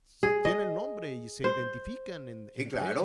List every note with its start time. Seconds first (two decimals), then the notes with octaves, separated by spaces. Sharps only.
0.23 G#4
0.45 D#5
1.44 C5